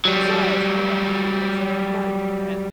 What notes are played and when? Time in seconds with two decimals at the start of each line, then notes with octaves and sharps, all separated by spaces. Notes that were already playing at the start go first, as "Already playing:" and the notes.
0.05 F#3 G3